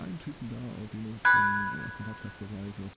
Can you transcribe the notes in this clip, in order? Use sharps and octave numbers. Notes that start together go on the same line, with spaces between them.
B5 F#6 G#6